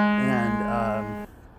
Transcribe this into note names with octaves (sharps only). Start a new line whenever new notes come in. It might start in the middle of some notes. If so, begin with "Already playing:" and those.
Already playing: G#3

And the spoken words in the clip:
and um,